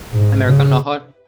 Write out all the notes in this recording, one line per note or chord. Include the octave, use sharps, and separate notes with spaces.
G#2
C#3